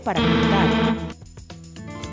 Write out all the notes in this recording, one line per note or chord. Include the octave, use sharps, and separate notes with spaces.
D#2 E3 A3 A#3